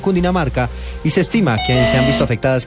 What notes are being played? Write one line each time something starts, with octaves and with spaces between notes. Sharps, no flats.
B1
D#3
C2 F#5
A#3 G#4 E5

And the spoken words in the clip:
Cundinamarca y se estima que se han visto afectadas